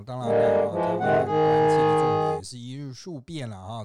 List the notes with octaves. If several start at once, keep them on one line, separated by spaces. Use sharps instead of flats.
D3 G3 G#3 A#3
E3 F3 G#3
F2 C3 D#3 G#3 C4 F#5
D#3 G#4